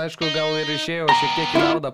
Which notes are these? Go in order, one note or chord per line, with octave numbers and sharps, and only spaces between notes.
D#4
B3 G4 A#5
E4 F4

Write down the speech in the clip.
aišku, gal ir išėjo šiek tiek į naudą